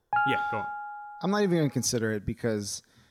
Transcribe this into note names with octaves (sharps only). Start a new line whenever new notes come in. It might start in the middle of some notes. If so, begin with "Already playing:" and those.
G#5 F6